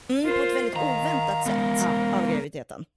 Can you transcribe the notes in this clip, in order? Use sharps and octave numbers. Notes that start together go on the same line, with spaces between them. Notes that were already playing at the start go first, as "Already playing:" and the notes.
F4 A#4 C5
D#3 F5 A#5
G#3 B3 A#4